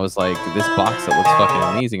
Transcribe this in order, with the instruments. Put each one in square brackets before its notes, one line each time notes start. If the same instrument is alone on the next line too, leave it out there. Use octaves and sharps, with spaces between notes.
[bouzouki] A3
E4
E4
F3
G#5
D#3
C#3
E5